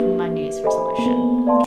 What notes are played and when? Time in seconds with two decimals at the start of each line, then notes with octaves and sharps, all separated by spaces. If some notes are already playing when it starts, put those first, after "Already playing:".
Already playing: A#3 D4 G4 B4 E5
0.64 A4 C5 D#5 G#5 B5
0.99 A#3
1.06 B3
1.47 B4 D5 F5 A5 C6